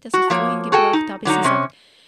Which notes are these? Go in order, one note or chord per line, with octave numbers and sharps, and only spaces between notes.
F#4
F3 A#3 C#5
F#4 G#4 A4 G5
D#4
D3 F#3 D#4 A#5
C3 C#4